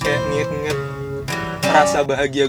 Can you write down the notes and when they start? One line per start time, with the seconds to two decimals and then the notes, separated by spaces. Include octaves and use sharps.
0.01 E3 C5
0.70 C#3
1.28 E3 F#3 G3
1.63 F#3 G3 C#4 D5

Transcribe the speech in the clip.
kayak nginget-nginget rasa bahagia